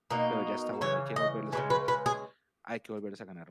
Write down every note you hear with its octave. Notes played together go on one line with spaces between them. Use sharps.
B2 A#3 D#4
C#3 E3 C#5
D#5
C#3 E3 G#3 B4
B4
B4
G#4